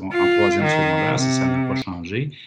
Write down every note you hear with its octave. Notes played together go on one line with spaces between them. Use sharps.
F4
D#3
C3